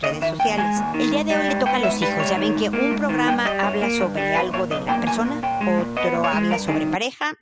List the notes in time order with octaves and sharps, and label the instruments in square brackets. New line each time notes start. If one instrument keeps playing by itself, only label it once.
[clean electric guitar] D#2 D#5
D#3 E5
D#2 G5
G#3 G#5
D#2
D#3
G#2
G3
G#2
B3 G5
G#2 E5
G3 B4
G#2 C#5
D#3
G#2
A#3
G#2
D#3
G2 G5
G3 D#5
G2 C#5
A#3
G2
G3
B1 B4
A#2 C#5
B1 D#5
A#3 G5
B1 G#5
A#2
A#2 G5
G#3
A#2
B3 D#5
A#2
C#5
G#3
G2 A#4
D#3 G#4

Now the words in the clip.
redes sociales. El día de hoy le toca a los hijos. Ya ven que un programa habla sobre algo de la persona, otro habla sobre pareja